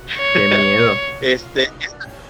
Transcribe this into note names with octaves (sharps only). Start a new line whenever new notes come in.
C#5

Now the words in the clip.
Qué miedo. Este, es,